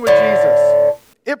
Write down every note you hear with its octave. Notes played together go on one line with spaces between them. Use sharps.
A2 D3